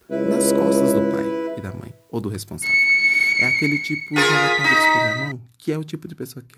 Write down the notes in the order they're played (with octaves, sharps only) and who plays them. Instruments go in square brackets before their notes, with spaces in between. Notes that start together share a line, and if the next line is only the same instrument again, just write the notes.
[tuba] C#2 [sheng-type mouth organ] E4 B4
[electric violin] C#7
[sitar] F4 G#4 A#4 [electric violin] B6
[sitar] D#4